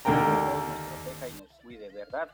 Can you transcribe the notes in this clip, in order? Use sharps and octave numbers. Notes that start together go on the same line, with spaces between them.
D#2 D3 A#4 G5 A#5